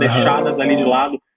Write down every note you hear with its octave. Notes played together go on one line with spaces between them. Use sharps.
D3 F3 A#3 C5
D3 G3 A#3 D5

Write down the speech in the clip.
deixadas ali de lado